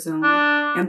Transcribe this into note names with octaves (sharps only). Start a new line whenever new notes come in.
D4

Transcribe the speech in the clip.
zone and